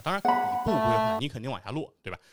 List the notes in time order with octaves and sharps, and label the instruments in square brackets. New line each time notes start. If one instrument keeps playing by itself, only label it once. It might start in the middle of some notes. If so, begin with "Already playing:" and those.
[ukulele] F#5 B5
[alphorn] A3